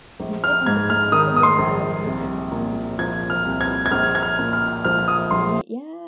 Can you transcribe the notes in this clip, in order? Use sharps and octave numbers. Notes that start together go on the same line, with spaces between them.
A#1
F6
G#2 G#6
F6
D#3 D#6
D#6
C6
A#1
C2
A#2
F3 G#6
F6
C2
G#6
G#6
A#1 F6
G#6
F6
A#2
F6
F3 F6
D#6
A#1 C6